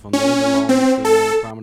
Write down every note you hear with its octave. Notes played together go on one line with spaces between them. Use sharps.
C#4
C4
A4